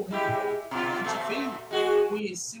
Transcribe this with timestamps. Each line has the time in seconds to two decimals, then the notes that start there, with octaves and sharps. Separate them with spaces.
0.11 G#3 E4 G4
0.71 B2 F4
1.04 A#2 A3
1.71 G#3 F#4 G#4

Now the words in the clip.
o handball. A gente veio conhecer